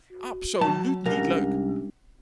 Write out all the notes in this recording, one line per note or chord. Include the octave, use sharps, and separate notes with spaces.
F#4
F#3 A5
C2 G#3 C#4 D4 A#4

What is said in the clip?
absoluut niet leuk.